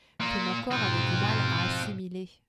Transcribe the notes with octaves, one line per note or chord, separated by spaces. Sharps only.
A#2 A#3
G#2 B2 C4 F4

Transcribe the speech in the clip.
que mon corps avait du mal à assimiler